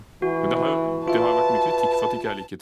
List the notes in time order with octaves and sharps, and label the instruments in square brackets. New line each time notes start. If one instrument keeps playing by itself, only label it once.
[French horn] E3 [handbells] F#4
[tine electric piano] F4 E5 [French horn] B4 [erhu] A5